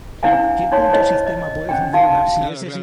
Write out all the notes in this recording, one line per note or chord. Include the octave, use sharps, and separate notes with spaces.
C#4 D4 E4 C5 F5 G#5
D4 D#4 C#5 C6
E4 C5 C#5 D#5
D#5
C#4 D4 G5
D#4 F#4 F5